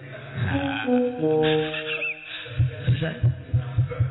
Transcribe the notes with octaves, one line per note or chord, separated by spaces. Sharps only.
C#4
B3
D#3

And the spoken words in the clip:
Nah. Selesai.